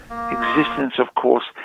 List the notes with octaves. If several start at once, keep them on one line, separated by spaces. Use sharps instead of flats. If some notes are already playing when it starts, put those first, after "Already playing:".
A#3
F4 D#5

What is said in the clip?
existence, of course,